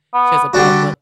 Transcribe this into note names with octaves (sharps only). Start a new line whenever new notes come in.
B3
D3 G3 D4 F#4